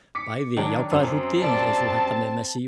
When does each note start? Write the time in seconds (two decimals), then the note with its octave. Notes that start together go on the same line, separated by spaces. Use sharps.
0.15 D6 B6 C#7
0.57 D#3 F#3 D4 G5
0.91 F#2 C4 C6
1.42 G3 D5 A5